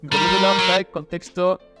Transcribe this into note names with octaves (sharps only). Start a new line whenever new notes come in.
G3 A#4
F#3